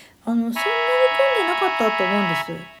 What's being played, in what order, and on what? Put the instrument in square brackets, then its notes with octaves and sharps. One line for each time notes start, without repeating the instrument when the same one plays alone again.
[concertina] E5 G#5 A#5 B5 C#6